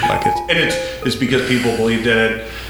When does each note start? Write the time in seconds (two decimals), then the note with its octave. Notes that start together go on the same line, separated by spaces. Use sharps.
0.02 F4 G#5
0.13 A5
0.25 G#5
0.36 F4
0.69 C5
1.02 A4